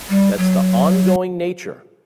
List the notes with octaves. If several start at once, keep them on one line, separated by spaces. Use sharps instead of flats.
G3
F#3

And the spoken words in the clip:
that's the ongoing nature